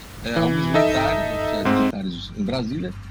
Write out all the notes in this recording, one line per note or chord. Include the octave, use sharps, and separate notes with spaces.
E3
D#4 A4 D#5 E5
G#2 C4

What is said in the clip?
eh, alguns militares, oficiais militares em Brasília,